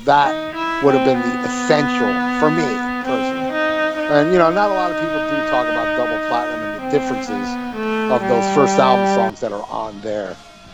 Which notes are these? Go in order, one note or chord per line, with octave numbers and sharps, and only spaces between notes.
D#4
E4
C4
B3
C4
D#4
D#4
C4
B3
A3
G3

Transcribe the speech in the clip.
That would have been the essential for me personally. And you know, not a lot of people do talk about double platinum and the differences of those first album songs that are on there.